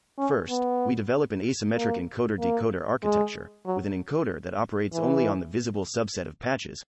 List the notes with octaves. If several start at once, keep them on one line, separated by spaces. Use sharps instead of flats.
C#4
B3
A#3
A#3
G#3
F#3
E3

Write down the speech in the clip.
First, we develop an asymmetric encoder decoder architecture, with an encoder that operates only on the visible subset of patches,